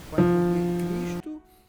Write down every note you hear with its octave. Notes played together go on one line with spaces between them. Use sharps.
F3